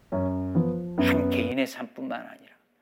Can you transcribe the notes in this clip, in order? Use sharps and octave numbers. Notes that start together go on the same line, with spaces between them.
F#2 C#4
F3 B3
F#2 B3